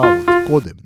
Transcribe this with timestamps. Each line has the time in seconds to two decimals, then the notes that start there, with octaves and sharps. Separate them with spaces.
0.03 F4
0.28 F4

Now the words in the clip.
עוד קודם,